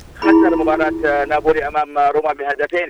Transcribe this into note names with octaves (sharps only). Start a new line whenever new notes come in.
E4 F4 G#4 B5